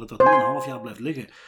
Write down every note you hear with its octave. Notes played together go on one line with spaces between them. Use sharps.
C5
G#5
C6